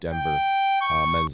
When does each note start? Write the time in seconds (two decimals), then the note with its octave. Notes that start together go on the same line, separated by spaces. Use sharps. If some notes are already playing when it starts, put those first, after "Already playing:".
0.13 G5
0.81 C#6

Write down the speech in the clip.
Denver uh, men's